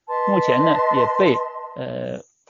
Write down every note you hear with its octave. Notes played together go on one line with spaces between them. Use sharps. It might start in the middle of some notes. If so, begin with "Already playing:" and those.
B4 D#5 A5 C6